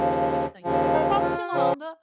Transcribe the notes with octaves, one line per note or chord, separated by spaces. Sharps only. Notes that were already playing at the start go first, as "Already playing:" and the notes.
Already playing: D#2 C#3 F3
D#2 C#3 F3
D#4
F4
C#3 F3